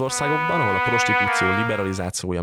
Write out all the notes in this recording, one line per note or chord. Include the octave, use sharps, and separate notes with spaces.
B3
A#3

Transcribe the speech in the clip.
országokban, ahol a prostitúció liberalizációja